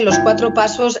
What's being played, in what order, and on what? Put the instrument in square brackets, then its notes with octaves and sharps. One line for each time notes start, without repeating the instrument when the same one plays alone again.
[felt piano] G#1 E4 F4 G5 G6 G#6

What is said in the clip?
los cuatro pasos,